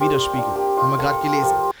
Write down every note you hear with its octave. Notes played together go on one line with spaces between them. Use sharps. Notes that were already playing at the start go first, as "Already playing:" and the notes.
Already playing: C4 D#4 F4 G4 A#4 D5
A#3
D4 F4
A#3 G4
D#4 F4
A#3 F4 A4
F4
A4
F3 G4 A#4